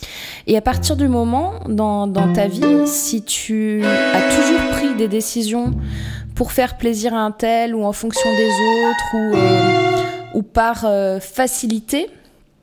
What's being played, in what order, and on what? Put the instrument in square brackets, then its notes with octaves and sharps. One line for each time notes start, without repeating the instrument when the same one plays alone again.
[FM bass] F2
F3
D4
[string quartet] C4 C#4 D#4 B4 C#5 E5
[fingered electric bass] C#2 A2
[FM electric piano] C5 [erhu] A#5
[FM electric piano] G#5 F#6 A#6
[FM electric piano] A#2 C#3 E4 [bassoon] F#4 [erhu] F5